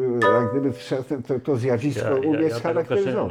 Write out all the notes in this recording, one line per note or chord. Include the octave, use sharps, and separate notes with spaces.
B4 D5 B5 D#6 A6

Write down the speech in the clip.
e, jak gdyby to, to zjawisko Ja, ja, umieć ja tego scharakteryzować.